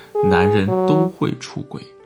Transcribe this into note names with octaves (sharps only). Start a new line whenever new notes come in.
G#4
F#3